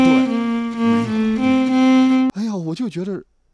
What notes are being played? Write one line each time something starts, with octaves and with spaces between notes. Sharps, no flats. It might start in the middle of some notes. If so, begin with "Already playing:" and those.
Already playing: C4
A#3
A#3
A3
C4
C4